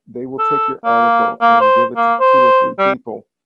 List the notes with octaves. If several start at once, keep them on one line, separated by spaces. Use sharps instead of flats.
A4
A#3
A#3
C5
A#3
C5
G3